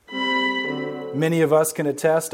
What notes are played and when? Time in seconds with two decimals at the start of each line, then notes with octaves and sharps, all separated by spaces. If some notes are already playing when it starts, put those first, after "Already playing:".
0.13 G3 C4 B5
0.65 D3 F#3 C4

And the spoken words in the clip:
Many of us can attest.